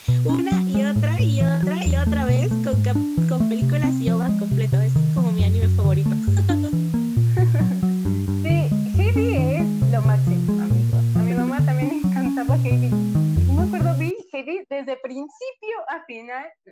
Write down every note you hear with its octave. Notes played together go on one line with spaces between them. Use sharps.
B2
C#4
F#3
G#3
A2
A2
E3
F#3
E2
A3
B2
A3
G#2
D4
E3
A3
C3
C4
F3
G#3
C3
C3
D#3
F3
F#2
F#2
D3
A3
G2
D4
E3
A#3
A#2
A#2
F#3
F#3
G2
G2
D3
G#3
F#2
C#4
D#3
G#3
C3
C3
F3
G#3
A#2
A#2
F3
B3
D3
D4
F#3
C#4
B2
B2
G#3
D#3
F2
G#3
C3